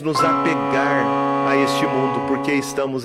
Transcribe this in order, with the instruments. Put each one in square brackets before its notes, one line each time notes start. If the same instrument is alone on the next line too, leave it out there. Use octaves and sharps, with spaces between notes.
[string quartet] C#3 B3 C#4 [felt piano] C6 E6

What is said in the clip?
nos apegar a este mundo porque estamos